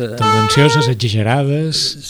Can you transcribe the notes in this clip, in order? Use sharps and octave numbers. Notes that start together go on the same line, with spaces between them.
A4
A#4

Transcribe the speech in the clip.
Eh, tendencioses, exagerades...